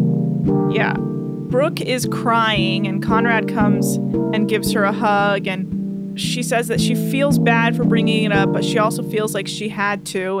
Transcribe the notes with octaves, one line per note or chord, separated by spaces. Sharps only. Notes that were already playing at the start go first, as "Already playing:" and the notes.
Already playing: C#3 E3 G3 A#3
D3 G3 D4 G4 A#4
G3 A#3 E4 A4
D3 F3 C#4 F4
C#3 G3 A#3 E4 A4
D3 A3 E4
G3 D4 G4 A#4
C#3 G3 A#3 C#4
A3 E4 A#4
G3 D4 A4
E3 A#3 D4
G3 C#4 E4
E3 A#3 D4
E3 A3 E4
E3 A#3 C#4
E3 G3 A#3 D4
D3 G3 D4 F4 A#4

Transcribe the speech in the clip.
Yeah. Brooke is crying, and Conrad comes and gives her a hug. And she says that she feels bad for bringing it up, but she also feels like she had to.